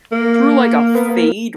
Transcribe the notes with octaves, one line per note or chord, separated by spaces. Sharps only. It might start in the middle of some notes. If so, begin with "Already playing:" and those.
A#3
B3
A#3